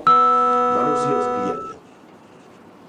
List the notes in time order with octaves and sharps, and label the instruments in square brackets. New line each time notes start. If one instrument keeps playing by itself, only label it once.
[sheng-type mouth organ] B3 [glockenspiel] E6